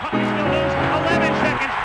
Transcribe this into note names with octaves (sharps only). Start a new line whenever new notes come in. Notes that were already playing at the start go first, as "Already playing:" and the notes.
B2 G#3 D#4
E2 C#3 F#3
F#2 C#3 E3
F#2 C#3 G#3 B3 D#4
B2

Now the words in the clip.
puck is still loose. 11 seconds.